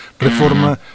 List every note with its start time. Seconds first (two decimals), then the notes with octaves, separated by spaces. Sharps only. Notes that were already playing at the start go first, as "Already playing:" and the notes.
0.22 C3
0.27 A#2
0.40 F2
0.54 G2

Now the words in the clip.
reforma